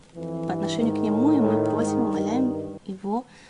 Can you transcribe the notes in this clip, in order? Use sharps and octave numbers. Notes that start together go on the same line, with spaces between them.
F2 E3
G2
G#2 D#3
A2
A2
G#2
G2